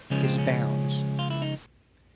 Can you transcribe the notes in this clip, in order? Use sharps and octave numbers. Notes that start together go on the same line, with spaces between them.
C#2 C#3 F3 G#3 C#4
C4
C#4
F4
E4
D#4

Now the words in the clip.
his bounds.